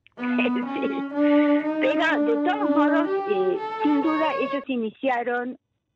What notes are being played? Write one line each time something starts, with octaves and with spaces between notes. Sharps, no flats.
B3
C#4
D4
D#4
D4
D4
G4
A4
C#5